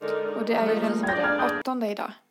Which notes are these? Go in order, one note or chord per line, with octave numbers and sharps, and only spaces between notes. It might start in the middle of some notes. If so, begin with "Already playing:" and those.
Already playing: D3 G#3 D#4 A#4 D5
F3 A#3 D#4 G#4
G#6
G#3 D4 G#4 D5 G6 A#6
F6 G#6
D#6 G6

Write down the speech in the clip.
Och det är ju den det? åttonde idag.